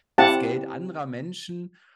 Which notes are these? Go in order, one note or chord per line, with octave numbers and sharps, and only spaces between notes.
C4 E4 G4 F#5 A5